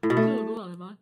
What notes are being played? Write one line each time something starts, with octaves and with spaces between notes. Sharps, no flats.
A2
B2
A3